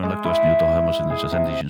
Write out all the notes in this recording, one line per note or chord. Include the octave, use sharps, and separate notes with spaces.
G#3
E4
G#4
C3